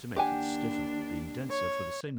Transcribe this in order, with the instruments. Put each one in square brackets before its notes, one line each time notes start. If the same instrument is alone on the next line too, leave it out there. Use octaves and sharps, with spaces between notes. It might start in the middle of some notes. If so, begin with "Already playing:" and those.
[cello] D#2 D4 [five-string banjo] G4 F#5 G#5
[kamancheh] C#5